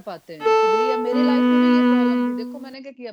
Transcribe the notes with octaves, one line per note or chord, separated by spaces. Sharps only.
A4
B3